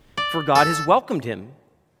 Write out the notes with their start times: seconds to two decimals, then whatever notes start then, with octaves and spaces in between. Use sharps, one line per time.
0.17 D5
0.56 A4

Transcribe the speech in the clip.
for God has welcomed him.